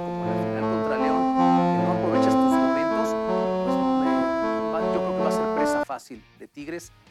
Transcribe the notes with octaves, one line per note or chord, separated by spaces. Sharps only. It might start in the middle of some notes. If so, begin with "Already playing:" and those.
Already playing: F3
A2
A3
C4
F3
A2
C4
E4
A3
F#3
C4
E4
A3
F#3
A3
D4